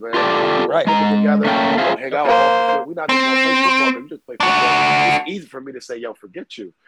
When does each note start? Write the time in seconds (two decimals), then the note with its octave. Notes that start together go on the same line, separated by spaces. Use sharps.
0.14 F4 G4 A4 D5
0.87 G#3 A#5
1.45 A3 A#3 C#4 D4 G5
1.78 F4 G#4 C5 E5 F5
2.24 A#3 C5
3.09 C4
4.40 D4 F#4